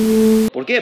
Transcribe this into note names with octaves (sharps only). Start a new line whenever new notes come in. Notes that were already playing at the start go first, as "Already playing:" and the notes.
Already playing: A3